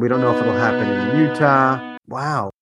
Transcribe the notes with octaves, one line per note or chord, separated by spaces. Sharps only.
B2 B3 D#4 B4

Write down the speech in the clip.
We don't know if it'll happen in Utah. Wow.